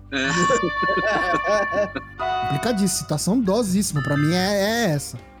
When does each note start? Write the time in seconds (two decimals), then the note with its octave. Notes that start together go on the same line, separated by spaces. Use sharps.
0.25 D5 C#6
2.19 F#4 E5 F#5 B5 D#6
3.47 G#6
3.68 B2
3.80 G#1
3.96 A#2 D#6 E6 A6
4.14 A2 D#6 G6 C7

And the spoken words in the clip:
É. Complicadíssimo. Situação dosíssima. Pra mim é, é essa.